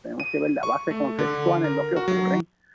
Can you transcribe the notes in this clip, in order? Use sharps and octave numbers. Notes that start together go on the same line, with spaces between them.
D#7
C#6
A3
D3
A#4
F#4
F#3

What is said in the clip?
tenemos que ver la base conceptual en lo que ocurren,